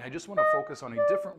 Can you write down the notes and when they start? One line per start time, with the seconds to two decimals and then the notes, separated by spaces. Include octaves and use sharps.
0.37 D#5
0.98 D5